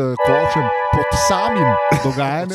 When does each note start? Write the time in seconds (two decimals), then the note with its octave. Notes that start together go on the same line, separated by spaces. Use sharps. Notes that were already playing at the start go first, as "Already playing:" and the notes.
0.17 B4 D5 G#5 A5 B5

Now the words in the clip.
košem, pod samim Pod dogajanjem.